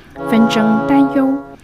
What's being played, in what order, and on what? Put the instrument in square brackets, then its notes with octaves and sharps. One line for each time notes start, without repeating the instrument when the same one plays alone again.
[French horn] C#3 [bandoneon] E3 C#4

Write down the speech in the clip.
纷争担忧。